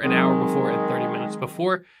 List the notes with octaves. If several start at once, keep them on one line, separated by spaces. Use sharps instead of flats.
D#3 F#3 G#3 C4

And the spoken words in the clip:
an hour before, and 30 minutes before